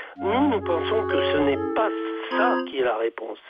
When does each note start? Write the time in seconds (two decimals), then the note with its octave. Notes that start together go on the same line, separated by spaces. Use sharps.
0.18 F#2 G3 F5
0.61 F#4 G#4
1.10 C#5
1.52 E4 A4
2.31 C4 F4 C5 A#5 B5 D#6 G#6